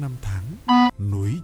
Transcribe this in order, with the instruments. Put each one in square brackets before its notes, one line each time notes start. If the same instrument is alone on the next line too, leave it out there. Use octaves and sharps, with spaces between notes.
[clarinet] B3 [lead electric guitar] C5 B5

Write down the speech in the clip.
năm tháng, núi